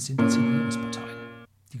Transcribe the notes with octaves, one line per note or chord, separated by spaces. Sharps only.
A#2 C#4